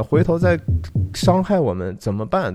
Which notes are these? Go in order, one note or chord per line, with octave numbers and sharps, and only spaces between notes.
G#2
F#2
E2
F#2
A2